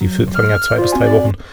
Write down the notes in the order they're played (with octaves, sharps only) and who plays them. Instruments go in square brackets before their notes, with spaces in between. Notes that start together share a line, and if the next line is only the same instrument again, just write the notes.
[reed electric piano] F#3
[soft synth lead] F6
[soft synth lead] F4 [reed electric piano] C5 D5
[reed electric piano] C4 F#4 G#5
[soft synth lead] D5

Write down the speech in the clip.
Die fangen ja zwei bis drei Wochen